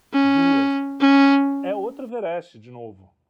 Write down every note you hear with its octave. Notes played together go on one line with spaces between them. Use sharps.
C#4
C#4